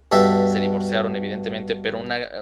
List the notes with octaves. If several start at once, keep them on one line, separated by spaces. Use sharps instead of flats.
G2 B2 G4 A4 E5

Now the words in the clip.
se divorciaron evidentemente, pero una,